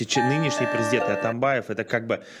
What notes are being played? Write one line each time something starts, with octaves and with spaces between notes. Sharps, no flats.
D4 G#5 G6 A6 A#6
D#5 E7
B4 F5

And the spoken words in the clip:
нынешний президент и Атамбаев, это как бы